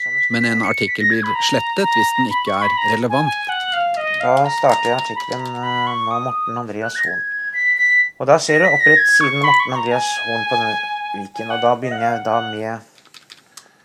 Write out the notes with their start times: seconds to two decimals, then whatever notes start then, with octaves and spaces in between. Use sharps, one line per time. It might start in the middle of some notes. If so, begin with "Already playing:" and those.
Already playing: B6
0.40 B6
0.64 C#7
0.88 B6
0.99 A#6
1.11 G#6
1.23 B5
1.35 A#5
1.83 A#5
2.30 B5
2.46 C#6
2.62 B5
2.78 A#5
3.10 G#5
3.25 G#5
3.49 F#5
3.73 F5
3.97 D#5
4.20 F5
4.44 A#5
4.68 A#5
5.16 B5
5.39 A#5
5.63 B5
5.87 C#6
6.11 D#6
6.82 F#6
6.96 A#6
7.06 G#6
7.54 B6
7.77 B6
8.49 A#6
8.65 B6
8.80 A#6
8.97 G#6
9.21 C#6
9.44 B5
9.60 C#6
9.75 A#5
9.92 G#5
11.35 G#5
11.50 F#5
11.82 D#5
11.91 F#5
11.98 F5
12.13 F#5
12.29 F#5